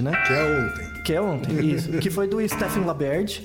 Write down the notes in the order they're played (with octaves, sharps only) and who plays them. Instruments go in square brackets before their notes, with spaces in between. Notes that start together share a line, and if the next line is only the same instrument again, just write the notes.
[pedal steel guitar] F#4 E5 G5
[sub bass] D2 [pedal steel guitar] F5
[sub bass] E3
[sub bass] B1 [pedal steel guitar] D3 D#3 A3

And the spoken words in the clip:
né? que é ontem. Que é ontem, isso. que foi do Stephen Laberde.